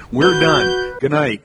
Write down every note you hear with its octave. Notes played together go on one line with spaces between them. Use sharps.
F#4 B4 G6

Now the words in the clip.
We're done. Good night.